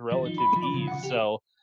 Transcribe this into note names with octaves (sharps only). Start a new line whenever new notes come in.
F3
D#4
B5
F3
C#3
F#5
G4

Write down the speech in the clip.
relative ease. So,